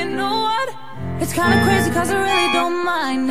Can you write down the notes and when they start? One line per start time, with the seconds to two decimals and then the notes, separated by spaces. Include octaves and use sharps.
0.93 F2 C3
1.42 F2 A#2 A3 A#3 G#4 A6
1.88 B3
2.28 G#5 C#6 D6